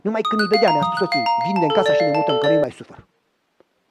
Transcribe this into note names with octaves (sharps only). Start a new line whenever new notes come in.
D#6
F#6
F5
A#5
D#6
F#6
F5
A#5
F5
A5
A4
D5
F5
A5
A4
D5